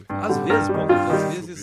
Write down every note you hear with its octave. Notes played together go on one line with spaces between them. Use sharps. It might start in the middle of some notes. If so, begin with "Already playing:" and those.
G2
D3 G3
G2 A#4
G3
D#3
G2 F4
D#3 G3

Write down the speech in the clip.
Às vezes, Paulette, às vezes.